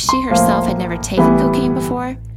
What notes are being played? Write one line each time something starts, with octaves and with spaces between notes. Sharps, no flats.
C6
A2 F3 A#3
A2 E3 G3 B3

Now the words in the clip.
she herself had never taken cocaine before,